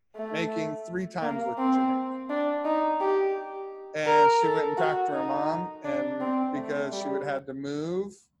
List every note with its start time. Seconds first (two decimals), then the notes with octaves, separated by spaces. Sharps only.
0.15 A3
1.22 A#3
1.58 C4
2.29 D4
2.65 D#4
3.00 G4
4.07 A#4
4.42 A4
4.78 F#4
5.13 D#4
5.84 D4
6.20 C4
6.56 A3
6.92 G3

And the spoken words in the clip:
making three times what you make and she went and talked to her mom and because she would had to move